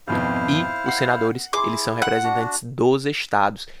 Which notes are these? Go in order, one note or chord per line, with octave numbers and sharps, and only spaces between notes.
G#1 F2 B2 E4 C5 F5
F#5 C7
E4 G#4 C6 D6
F#5
D4 F#4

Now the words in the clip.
E os senadores, eles são representantes dos estados.